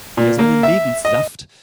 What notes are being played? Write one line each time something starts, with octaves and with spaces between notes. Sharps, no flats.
A#2
A#3
E5
D#5